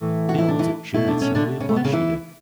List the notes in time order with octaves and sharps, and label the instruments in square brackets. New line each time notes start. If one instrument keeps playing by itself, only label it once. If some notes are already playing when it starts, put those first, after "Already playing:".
Already playing: [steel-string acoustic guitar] A2 E3 A3
F#4
E4
D4
E3 E4
B2 A3 E4
D4
C#4
D3 D4
C#3 C#4
A3
B3
C#3 C#4
E3 E4